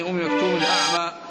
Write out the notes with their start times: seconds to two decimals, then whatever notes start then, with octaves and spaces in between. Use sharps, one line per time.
0.25 D4 B4
0.58 G5 G#5 A#5 G6 G#6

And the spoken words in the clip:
أم مكتوم الأعمى